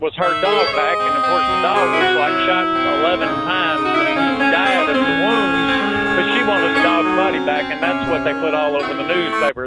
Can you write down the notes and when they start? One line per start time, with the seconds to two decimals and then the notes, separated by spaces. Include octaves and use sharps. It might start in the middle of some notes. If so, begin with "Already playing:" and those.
0.22 D#3 E5
0.45 G#4
0.48 G#3 A4
0.59 C5
0.66 C#5
0.73 G#3 D#5
0.98 C4
1.24 C4
1.49 F#3
1.75 C3 G#4
1.92 E4
2.00 C3 F#4
2.17 F#4
2.25 F#3 E4
2.50 F#3
2.75 C4
3.01 A2
3.21 C#4
3.26 C#3 D#4
3.51 C#3
3.77 C#3
3.83 F#4
3.94 E4
4.02 C#3 D#4
4.16 C#4
4.27 A2 C4
4.40 C#4
4.52 C4 C#4
4.65 C4
4.77 A2 D#4
4.86 C#4
4.94 C4
5.02 E3 C#4
5.28 A2
5.53 A2
5.68 C4
5.79 G#3 C#4
6.04 A2
6.29 A2
6.55 A2
6.75 C#4
6.80 A2 D#4
7.05 F#3
7.30 C4 C#4
7.56 C4
7.81 C3 C#4
8.06 C3
8.32 D#3
8.57 D#3
8.78 F#4
8.82 C4 E4
9.07 A3
9.33 A3